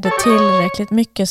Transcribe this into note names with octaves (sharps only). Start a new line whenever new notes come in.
A4
C#5
G4
D#5
C#5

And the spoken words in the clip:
det tillräckligt mycket